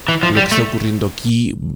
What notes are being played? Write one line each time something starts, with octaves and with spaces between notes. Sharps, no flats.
E3
F3
G3
A3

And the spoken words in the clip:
Lo que está ocurriendo aquí,